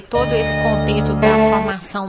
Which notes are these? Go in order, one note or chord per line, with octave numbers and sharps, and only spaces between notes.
D2 D#5
A3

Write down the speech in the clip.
todo esse contexto da formação